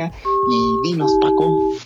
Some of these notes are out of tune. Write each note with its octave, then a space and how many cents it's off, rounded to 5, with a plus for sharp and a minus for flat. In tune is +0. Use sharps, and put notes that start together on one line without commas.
G4 +0 C#6 -35
E4 -45 G4 +0 A5 -45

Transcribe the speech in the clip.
y dinos Paco,